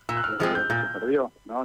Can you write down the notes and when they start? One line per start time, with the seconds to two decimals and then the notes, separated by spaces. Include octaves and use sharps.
0.09 A#2 E6
0.17 F#6
0.24 F6
0.40 F3 G#3 C4 F6
0.55 G6
0.70 A#2 G6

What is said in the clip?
de lo que se perdió, ¿no?